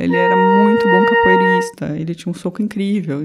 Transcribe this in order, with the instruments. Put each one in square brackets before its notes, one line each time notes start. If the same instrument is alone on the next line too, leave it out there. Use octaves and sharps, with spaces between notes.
[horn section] A#4 A#5